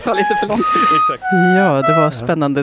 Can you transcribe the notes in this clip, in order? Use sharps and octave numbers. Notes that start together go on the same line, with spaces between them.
G#5
D#6
F#5
E5